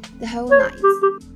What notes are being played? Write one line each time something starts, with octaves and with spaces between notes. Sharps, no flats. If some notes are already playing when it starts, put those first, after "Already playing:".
C#5
C5
G4
G4